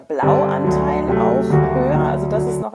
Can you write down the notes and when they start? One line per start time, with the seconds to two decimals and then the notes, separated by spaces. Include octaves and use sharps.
0.22 G2 D3 G3 C4
0.64 D2 D3 F#3
1.07 C3 F#3 A3
1.50 D2 D3 G3 A#3 F#4
1.92 D2 D3 F#3
2.34 D3 F#3